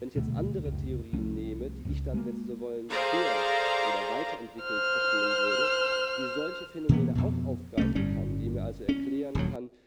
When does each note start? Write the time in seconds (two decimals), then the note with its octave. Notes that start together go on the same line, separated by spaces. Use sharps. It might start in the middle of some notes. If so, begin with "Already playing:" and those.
0.15 D#1 D2 B2 A3
0.65 F1 C#2
1.13 C2 F3 A3 C#4
1.85 D#1 C#2
2.14 G#3 A#3
2.89 G#4 A4 C5 D5 F5 A#5
4.63 C5 F6
6.89 B2 E3 A#3 B3
7.15 F2 B2
7.77 C2 A3 C#4
7.95 G1 A2 G3 C#4
8.89 C#4
9.35 D#1 D2 F#3